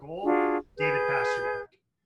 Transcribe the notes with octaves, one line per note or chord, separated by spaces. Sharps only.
D4 F4 F#4 G#4
G#4 B4 G6